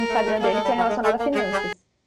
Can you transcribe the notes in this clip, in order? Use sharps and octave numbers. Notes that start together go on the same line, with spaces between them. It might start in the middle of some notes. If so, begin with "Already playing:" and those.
Already playing: A#4
A3
A3
A#3 A4
G#3
G3
F#3
G#3
A3
A#3
G#3 G#4
G3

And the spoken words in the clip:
Instagram dele que é relacionado a finanças.